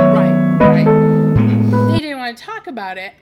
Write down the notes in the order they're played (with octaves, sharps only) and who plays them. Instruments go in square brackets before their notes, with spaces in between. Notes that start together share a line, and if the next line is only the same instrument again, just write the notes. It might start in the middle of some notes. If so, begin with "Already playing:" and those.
Already playing: [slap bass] D#3 F#3 B3 [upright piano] C#5 E5
[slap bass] D#3 G#3 B3 [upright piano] B4 D#5
[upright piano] A4
[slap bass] A2 G#3 B3
[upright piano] B4